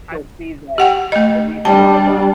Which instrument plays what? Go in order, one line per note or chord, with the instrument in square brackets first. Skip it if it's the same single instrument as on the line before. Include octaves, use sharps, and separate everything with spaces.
[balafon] G4 F#5 G5
A3 D#5
[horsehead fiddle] G3 D4 [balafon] A5